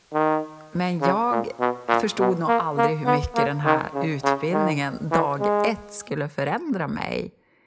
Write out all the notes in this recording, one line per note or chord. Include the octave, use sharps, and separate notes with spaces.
D#3
C#3
A#2
B2
A#2
B2
A#3
A#3
B3
A#3
D#3
C#3
C#3
D#3
E3
G#3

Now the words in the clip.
Men jag förstod nog aldrig hur mycket den här utbildningen dag ett skulle förändra mig.